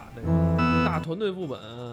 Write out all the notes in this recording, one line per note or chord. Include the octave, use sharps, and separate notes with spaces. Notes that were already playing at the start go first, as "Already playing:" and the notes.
F2 E3
B3 E6